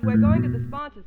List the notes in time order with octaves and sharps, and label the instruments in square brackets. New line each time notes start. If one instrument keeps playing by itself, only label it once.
[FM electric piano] A2
A2
F2
B2